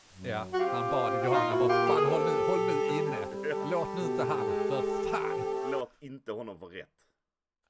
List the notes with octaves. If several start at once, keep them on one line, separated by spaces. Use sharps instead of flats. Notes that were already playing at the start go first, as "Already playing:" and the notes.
F#2
F#3
F#4
C4 F4 G4
C4
C4
F#4
A#2 D#4 F4
E4 F#4
A#3
F4 G4
A#3
G4 A4
G#4
C4 G4 A4
F3
A#2
G3
C4
G3
G3 G4 A4
G3
B2
G#2
G#3
G#3
E3
C4
A3